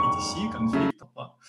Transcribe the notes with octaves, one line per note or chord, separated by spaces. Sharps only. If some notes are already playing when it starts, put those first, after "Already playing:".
Already playing: G2 C#6
C#3 F#3 A3